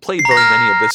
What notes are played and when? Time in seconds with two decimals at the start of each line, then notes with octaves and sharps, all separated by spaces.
0.19 C7
0.25 A#5
0.31 A#6
0.37 F6